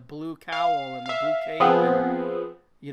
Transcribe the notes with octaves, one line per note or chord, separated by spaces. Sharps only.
F5
E5 F5
F3 B3 C4 G#4